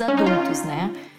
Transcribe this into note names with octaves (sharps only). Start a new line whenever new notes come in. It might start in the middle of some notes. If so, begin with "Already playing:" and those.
C#4
D#4
F4